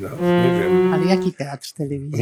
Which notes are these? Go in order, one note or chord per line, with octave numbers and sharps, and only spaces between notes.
F3
F#3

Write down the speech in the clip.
No, nie wiem. Ale jaki teatr telewizji?